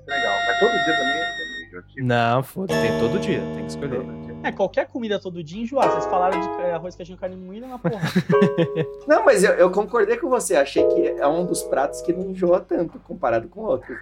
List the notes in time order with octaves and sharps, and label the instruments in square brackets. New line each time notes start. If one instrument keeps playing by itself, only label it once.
[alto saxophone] F5 [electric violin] A#6
[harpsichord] D#2 C#5 E5 A5
[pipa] C3 E3 F#4 [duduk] G#4 [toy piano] A4 A#5 [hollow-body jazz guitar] D#5
[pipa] E4 F5 G#5 [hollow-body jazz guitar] B5
[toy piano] G#4 C#5 B5 C#6
[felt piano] F4 G#4 A4 B4 D#5